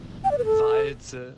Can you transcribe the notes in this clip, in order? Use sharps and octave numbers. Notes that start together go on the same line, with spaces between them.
G5
D5
B4
A4